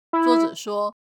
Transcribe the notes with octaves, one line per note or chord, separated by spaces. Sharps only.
E4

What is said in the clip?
作者说，